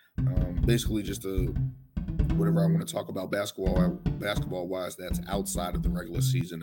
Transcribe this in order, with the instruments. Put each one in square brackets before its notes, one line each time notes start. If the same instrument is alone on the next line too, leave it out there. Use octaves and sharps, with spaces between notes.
[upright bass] C3
C3
D3
A#2
C3
A#2
A#2
C3
D3
C3
F3
E3
D3
E3
G3
F3
D3
D3
F3
G3
G3
E3
F3
C3